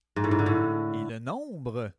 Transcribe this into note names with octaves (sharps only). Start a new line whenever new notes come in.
G#2
A2
G#2
D3
A2